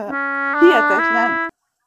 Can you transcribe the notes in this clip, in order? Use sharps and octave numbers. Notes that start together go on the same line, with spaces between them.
C#4
D4
E4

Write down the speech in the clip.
Hihetetlen,